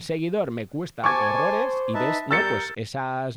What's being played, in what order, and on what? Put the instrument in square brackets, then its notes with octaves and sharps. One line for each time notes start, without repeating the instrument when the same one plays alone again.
[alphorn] C5 [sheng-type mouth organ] G#5 A5 [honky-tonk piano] C#6 D6 G#6
[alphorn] D#4 [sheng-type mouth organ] B4 E5 A5
[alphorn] G3 [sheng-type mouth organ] A#4 G6 [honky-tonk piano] E6 A6 C#7